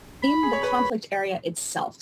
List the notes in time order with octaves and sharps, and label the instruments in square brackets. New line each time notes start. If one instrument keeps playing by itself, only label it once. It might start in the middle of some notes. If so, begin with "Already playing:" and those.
[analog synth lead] B5
[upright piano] G#4
C#5
B4